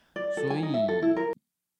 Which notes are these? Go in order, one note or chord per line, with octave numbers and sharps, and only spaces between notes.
D5
A4
G#5
D#4
E5
A4
E4
A#4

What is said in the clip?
所以，